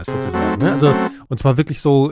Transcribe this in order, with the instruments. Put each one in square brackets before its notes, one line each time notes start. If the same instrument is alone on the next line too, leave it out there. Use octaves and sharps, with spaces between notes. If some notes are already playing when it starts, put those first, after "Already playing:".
[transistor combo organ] C3 [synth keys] G#4
[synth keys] F#4
[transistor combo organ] F#3 A3 C4
[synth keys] D#4
[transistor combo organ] C3 [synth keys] C#4
[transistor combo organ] F#3 A3 C4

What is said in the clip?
ist, sozusagen. Ne? Also, und zwar wirklich so.